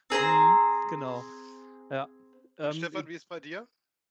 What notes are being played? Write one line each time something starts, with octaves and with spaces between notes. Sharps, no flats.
C4 G#4 C5 A#5